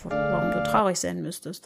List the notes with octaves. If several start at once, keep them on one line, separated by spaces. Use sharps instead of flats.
D3 A3 D4 G#4 D5 F5
D3 A3 D4 G#4